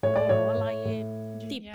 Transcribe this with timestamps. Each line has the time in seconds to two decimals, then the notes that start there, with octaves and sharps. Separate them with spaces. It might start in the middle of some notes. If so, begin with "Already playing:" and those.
0.03 A2 C#5
0.16 D5
0.29 A2 C#5
0.57 A2
0.85 A2